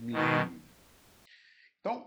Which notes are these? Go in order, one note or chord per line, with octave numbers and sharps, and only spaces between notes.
B2 D#3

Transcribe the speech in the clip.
milênios. Então,